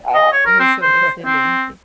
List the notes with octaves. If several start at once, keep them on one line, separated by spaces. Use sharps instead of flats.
D#5
C#5
A#4
C4
C5
C4